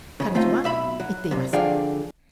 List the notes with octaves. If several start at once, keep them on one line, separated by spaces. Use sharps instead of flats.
G#2 C#3
A3 C4 D#4 F4
B1 E5 B5
F#3
C2 F#2 C3
D3 F3 D4 G#4 F5 G5